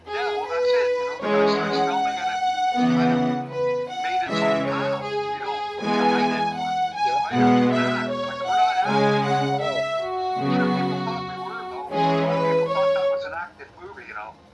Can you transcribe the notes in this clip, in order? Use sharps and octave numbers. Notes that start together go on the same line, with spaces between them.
G#4
B4
E3 G#3 C#4 C#5
F#5
C#3 E3 B3
B4
F#5
C#3 E3 G#3 E5
C#5
G#4
G#4
E3 G#3 B3 G#5
F#5
G#5
B2 G#3 B3 F#5
E5
C#5
F#5
C#3 G#3 C#4 G#5
F#5
E5
F#4
C#3 F#3 B3
E3 G#3 C#4 G#4
B4
C#5